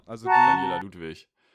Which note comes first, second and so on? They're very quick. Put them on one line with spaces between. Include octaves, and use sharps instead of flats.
F#4 A#5 A5